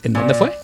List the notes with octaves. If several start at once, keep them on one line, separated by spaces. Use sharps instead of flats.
A#2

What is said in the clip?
en dónde fue?